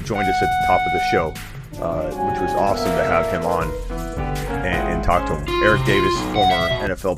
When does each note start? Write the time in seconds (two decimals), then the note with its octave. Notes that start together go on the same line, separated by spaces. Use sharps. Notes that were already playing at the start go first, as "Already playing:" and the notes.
0.14 F#5
1.72 F3 D4
2.12 G#2 G3 C#4 F#4 G#5
2.67 A#2 D3 A#3 B3 E5
3.44 D#4 A#4 B4 C6
3.90 E3 B3
4.17 D3 B3 G4
4.46 A#3 B3 C#4 A#4
4.73 G#3 E4 F4 D#5 F#5 G5
5.16 G#3 C#4 C5
5.48 F4
5.71 C3
5.89 F4
6.15 B1
6.36 F#5
6.51 E5
6.71 B2